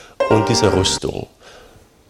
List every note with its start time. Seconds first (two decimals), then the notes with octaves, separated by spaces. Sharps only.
0.20 C5
0.31 G2 G4 A#4
0.50 G3 A#3
0.69 C#2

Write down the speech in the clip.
und dieser Rüstung.